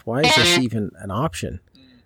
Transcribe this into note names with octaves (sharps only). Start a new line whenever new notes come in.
B3
D#4
D#3
F3